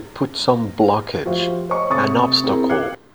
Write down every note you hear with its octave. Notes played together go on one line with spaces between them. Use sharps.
F3 F#4 G4 C5 E5 F5
C5 C#5 D#5 C#6
C3 A3 C#6 D#6 A6
C4 E4 G#4 A#4
F5 D6 F#6 G#6 C7 C#7